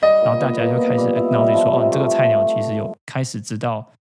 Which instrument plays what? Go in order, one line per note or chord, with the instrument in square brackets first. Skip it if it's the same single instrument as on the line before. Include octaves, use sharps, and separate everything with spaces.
[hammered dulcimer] G3 [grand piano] D#5
[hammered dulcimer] A#2
B3
A#2
B3
G3
E4
G3
F3
C3
A3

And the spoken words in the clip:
然后大家就开始 acknowledge 说，哦，你这个菜鸟其实有开始知道